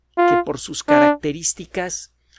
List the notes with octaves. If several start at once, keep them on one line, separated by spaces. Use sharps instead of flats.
F4
D4